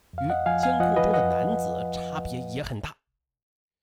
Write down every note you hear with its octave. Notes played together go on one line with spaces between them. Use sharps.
F2 F5
D#5 F#5
F3 F5 G#5
F5 G#5
F3 D#5 F#5
B4 D#5
D#5 F#5